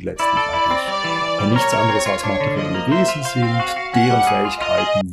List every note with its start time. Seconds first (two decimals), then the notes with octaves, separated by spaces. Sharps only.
0.20 E4 D5
0.37 A4
0.53 E4
0.71 C4
0.87 G3 D5
1.04 E3
1.22 E3
1.39 G3
1.55 A#4 C#5
1.72 A#4
1.89 C4
2.06 F4
2.23 D4 C#5
2.40 D3
2.57 F3 D#5
2.75 A#3
2.91 C5 E5
3.08 F4
3.25 C5 F5
3.42 C4
3.60 F#4
3.77 F#4
3.93 C#4 F#5
4.10 G3
4.27 G#4
4.45 F4
4.61 F4 D#5
4.78 G#4